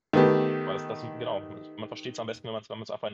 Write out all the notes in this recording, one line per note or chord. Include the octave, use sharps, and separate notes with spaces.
D#3 A3 B3 G4